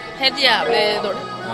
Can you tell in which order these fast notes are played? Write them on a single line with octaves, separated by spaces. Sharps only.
D5 A#4 F5 G#5 D#5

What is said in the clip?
Helt jævlig dårlig.